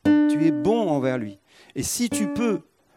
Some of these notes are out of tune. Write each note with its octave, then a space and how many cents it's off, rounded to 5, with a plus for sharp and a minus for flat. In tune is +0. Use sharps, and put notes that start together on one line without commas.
D4 +25
D4 -40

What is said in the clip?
Tu es bon envers lui. Et si tu peux,